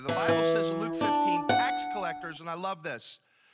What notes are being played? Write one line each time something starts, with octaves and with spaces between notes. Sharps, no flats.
E3
E3
D4
F#5